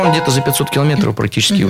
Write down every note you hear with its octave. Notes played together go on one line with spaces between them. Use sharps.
B4 F5 G#5 A#5 F#6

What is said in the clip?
он где-то за 500 километров практически